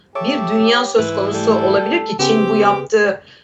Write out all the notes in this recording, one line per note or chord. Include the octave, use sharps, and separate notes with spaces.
G4 A4 C#5 E5 D6
G#2 E3 E4 B4
G3 A3 A4
C#3 B3 C4 G4 G#4 D6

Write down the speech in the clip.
bir dünya söz konusu olabilir ki Çin bu yaptığı